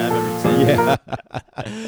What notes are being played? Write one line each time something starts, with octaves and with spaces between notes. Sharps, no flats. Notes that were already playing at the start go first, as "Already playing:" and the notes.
Already playing: A#2 F3
A4
A#2 F3 G#4
A#4